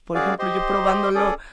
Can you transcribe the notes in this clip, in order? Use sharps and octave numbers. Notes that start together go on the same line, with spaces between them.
F#2 F#4 G#4 D5 F5
G4 C5 D#5 C6
C#4 G#4 A4 D5 D#6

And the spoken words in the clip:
Por ejemplo, yo probándolo